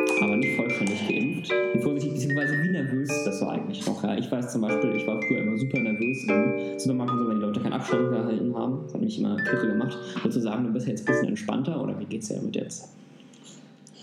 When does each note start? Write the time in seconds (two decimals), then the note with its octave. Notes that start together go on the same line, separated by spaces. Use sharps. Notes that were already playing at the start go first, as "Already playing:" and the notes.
Already playing: D#4 F#4 A4 C5 D#7
0.10 D#7
0.17 D7
0.43 C7
0.70 D7
1.10 D#7
1.50 F#4 A#4 D5 D7
2.30 A#6
2.41 A6
2.53 A#6
3.09 D4 A4 D5 D#7
4.69 D4 A4 C5 D7
4.95 D7
5.22 C7
5.76 D7
6.02 D#7
6.28 D4 G4 A#4 D5 D7
7.08 D#6
7.88 F#4 A4 C5
9.38 A6
9.47 F#4 A#4 D5 G6
11.07 D#4 F#4 A4 D5 A6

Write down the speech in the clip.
aber nicht vollständig geimpft. Wie vorsichtig bzw. wie nervös bist du eigentlich noch? Ja, ich weiß zum Beispiel, ich war früher immer super nervös im Supermarkt und so, wenn die Leute keinen Abstand gehalten haben. Das hat mich immer kirre gemacht. Würdest du bist jetzt ein bisschen entspannter oder wie geht es dir damit jetzt?